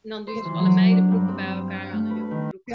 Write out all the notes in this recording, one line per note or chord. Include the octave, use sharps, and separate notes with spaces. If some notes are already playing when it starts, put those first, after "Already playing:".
C5
E3
F#3
D4
G2
C4
F5
A3
B4
D#3